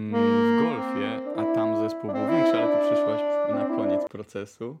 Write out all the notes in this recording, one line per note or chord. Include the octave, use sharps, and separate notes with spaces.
A#3
C4
D4
E4
D4
C4
E4
E4
D4
D4
C4
E4
D4